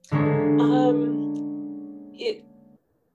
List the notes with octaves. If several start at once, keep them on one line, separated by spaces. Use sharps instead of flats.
D3 G#3 A#3 C#4 D4